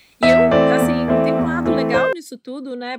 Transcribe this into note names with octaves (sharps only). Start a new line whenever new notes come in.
E2 E5
E3 A3 C4 D5
E2
E3 A3 C4
E2
E3 A3 C4
C5